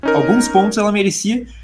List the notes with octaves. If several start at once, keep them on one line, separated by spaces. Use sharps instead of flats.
C#4 D#4 A#4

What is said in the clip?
Alguns pontos ela merecia.